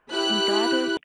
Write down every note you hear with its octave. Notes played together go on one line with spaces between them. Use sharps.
E4 G4 B5 F#6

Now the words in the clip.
und dadurch